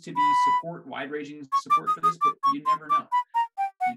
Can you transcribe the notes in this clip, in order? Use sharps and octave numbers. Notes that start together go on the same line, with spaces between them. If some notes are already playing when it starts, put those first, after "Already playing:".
B5
C#6
D6
D#6
D#6
D6
C#6
C6
D6
B5
A#5
G5
F#5